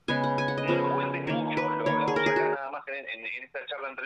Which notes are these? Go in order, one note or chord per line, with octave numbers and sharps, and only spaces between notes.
C#3 G#3 B3 G#5
F#5
G#5
F#5
D#5
C#3 F3 B3
D#3 A#3 C#5
B4
D#3 A#3 C#5
G#4
A#4
G#4
F#4